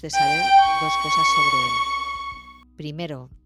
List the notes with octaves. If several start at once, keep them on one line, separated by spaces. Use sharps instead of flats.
G5
C#6